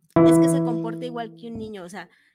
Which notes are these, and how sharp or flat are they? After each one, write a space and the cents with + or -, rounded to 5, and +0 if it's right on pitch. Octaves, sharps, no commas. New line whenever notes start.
E3 +0 E4 +0